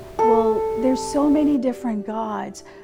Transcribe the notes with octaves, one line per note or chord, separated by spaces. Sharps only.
A4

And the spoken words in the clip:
well, there's so many different gods.